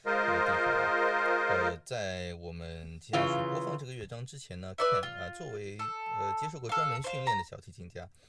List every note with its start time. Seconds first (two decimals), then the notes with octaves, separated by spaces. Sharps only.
0.06 G#3 F4 A#4 C5 D#5
3.13 C#3 E3 F4
4.78 B4 D5 E5
5.03 F4
5.79 A4
6.69 A4 F5
7.04 C5 F5
7.27 A#5